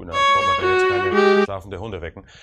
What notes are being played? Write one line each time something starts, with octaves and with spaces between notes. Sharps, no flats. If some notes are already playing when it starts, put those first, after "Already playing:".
C#5
F#4
G#3 G4